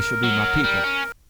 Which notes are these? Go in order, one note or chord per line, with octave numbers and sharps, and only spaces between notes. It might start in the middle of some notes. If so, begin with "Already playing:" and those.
Already playing: A#4
F#3
G3
C#4